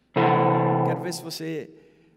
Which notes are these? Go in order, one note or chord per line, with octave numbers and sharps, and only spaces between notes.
C3 E3 A4